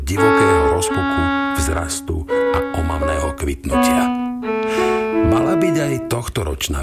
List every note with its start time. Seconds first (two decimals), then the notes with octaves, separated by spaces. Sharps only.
0.17 C#4 A4
0.88 C#4
2.29 C#4 B4
3.01 C#5
3.71 B3 C#5
4.43 A3
4.77 F#4
5.14 E4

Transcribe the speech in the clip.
divokého rozpuku, vzrastu a omamného kvitnutia. Mala byť aj tohtoročná